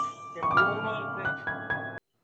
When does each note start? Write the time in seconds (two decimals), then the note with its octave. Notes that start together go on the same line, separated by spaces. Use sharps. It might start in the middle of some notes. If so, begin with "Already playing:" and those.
Already playing: D6
0.43 C#6
0.51 D6
0.57 F6
1.25 F#6
1.47 G#6
1.70 G#6